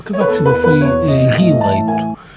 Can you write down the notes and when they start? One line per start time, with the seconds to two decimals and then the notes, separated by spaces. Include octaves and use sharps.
0.13 C#5
0.20 B4
0.28 E2 A4
0.46 E2 B4
0.64 B2 B4
0.81 E2 C#5
0.99 B2
1.08 D#5
1.17 E2
1.34 A2 D#5
1.52 E3
1.61 A5
1.70 A2
1.88 E3 G#5